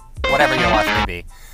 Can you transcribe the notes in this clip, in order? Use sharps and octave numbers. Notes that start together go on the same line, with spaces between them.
C5
D#4
F3
D#4
G#2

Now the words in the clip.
whatever your loss may be.